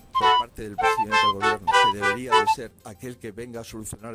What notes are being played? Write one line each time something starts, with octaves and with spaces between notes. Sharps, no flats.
C6
F#4 A4 B5
F#5
A4 C5 G5
A5
A4 C5 C6
F#4 A4
A5
G4 B4 B5
G4 B4
F#4 A4 B5
A5